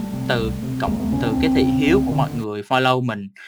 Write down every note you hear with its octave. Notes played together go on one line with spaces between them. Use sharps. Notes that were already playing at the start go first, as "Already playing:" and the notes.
Already playing: G3 A3
C3
C2
C3
D#2 G#3 A#3
A3 B3
C#3 B3 C#4
C4 D4
D#2
C#3
D2
D3